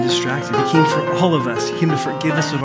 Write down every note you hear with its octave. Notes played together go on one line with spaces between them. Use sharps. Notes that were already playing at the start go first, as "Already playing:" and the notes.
Already playing: A#2 F4
F3
A#2
F3
G#4
C3 G4
D#3 A#4
A#2 C5
F3 C5
A#2
F3
A#2 G#4
F3
C3 G4
D#3 C4
C3 C4
D4
D#3 D#4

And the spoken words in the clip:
distracted. He came for all of us. He came to forgive us of